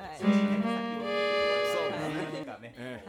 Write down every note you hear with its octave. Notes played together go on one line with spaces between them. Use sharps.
G3 G#3
A#3
G#4 D5
D#3